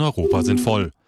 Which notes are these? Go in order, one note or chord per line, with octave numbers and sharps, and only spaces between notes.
G4
F4
B3